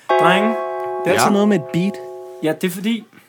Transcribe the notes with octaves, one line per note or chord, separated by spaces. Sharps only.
F#4 C5 E5 G#5 C#6